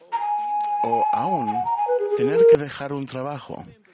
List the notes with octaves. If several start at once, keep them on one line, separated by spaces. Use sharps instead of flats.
A#5
G#5
G#5
F#5
A#5
G#5
B4
G#4
G#4
G#4
A#4